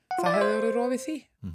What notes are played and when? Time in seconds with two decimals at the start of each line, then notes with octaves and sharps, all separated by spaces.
0.11 F#5
0.19 F4
0.26 D5
0.34 E5
0.41 C5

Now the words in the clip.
Það hefði orðið rofið því, Mhm.